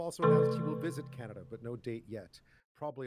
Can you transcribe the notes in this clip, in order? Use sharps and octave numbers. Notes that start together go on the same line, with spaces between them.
C3 E3 A3 A4 B4 C6